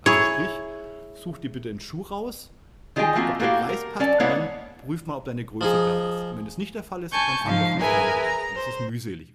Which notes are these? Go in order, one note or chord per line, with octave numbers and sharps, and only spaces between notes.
E4 G#4 C#5
D#3 F4 G#4 D#5 G5 G#5
F3 A3 A#3 C4 F4 F#4
A3 A#3 E4 F#4 G4 F5
A#4
F#3 C#4 D5 A5
G#3 A#3 B3 E4 C#5 F#5
F3 D#4 G#4
G#5 A5 C#6 G6
G#2 F3 F5
G#4 A#4 B4 E5 G#5
A#5
C5